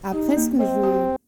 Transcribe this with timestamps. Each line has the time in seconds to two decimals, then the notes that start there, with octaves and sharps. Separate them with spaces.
0.12 D#4 G4
0.37 A#3
0.60 C4 D#5
0.83 G4